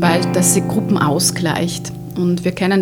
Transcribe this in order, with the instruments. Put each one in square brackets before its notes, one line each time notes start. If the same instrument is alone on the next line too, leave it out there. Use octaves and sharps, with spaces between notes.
[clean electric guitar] B2 D3 F3 C4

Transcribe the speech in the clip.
Beispiel, dass sie Gruppen ausgleicht. Und wir kennen